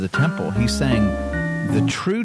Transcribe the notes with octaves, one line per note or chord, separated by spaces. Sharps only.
G3 F6 F#6
C#2 G#3
C4 D4 F4 D5
E3 D4 F#6 A#6
A#2 F#3 C#4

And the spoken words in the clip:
the temple, he's saying the true